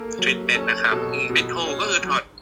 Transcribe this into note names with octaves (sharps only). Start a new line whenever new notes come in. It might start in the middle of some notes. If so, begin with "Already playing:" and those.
Already playing: A#3 A4
F#3
C#4 A4
B2 A4
B2
C#4
F#3